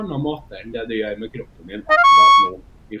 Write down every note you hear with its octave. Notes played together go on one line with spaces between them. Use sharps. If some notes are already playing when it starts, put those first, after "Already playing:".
D#5
F5
C#6